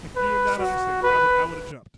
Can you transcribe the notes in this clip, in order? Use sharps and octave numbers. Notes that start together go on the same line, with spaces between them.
B4
F#4
B4